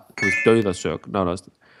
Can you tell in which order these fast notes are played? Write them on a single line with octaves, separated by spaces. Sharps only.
C#7 A6 C7 D#7 E7